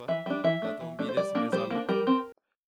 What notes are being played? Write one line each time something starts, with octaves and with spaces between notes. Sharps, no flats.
E3 E5
G3 D4
E3 E5
A3 D4
E3
A3 D4
C5
G3 D5
A#3 D4
G3 C5
A#3 D4
G3 A#4
C4